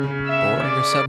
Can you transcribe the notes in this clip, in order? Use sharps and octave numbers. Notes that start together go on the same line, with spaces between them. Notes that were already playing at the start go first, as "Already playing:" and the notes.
Already playing: C#3
E5
D5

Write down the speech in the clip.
boring or something.